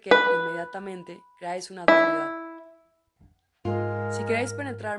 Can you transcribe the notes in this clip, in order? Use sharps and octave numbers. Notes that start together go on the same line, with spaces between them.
B4
E4
G#2 G#3 F4 A#4